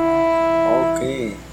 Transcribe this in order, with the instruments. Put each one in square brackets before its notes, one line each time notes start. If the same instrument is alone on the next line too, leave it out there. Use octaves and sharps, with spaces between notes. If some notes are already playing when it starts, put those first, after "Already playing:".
Already playing: [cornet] E4